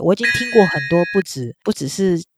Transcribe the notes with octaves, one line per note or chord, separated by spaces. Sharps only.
G#6 A#6 B6 D#7